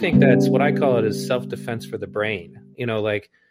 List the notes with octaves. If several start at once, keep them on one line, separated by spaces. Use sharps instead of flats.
C#3 G3 B3